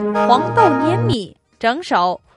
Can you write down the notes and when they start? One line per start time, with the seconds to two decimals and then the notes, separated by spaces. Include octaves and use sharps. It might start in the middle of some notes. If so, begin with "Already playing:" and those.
Already playing: G#3
0.14 A#4 D#5 G#5
0.35 A#2 D#4
0.57 A#4 D#5 G#5
0.79 D#4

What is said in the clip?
黄豆粘米整手，